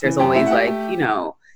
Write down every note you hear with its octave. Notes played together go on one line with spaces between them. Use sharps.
E3
F#2 G4 G5
A3 E4 E5
F#5
A3 G4 G5
A3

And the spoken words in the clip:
there's always like, you know,